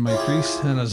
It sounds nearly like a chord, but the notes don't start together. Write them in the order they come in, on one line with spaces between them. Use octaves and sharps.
C#4 F4 E4 G4 G#4